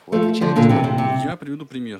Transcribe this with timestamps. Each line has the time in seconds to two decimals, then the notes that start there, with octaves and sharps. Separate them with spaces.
0.12 F3 A3
0.41 D3 F3
0.56 A#2 D3
0.69 C3 E3
0.84 C3
0.98 C3